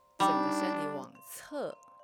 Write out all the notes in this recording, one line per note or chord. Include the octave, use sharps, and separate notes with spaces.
G3 D4 D#4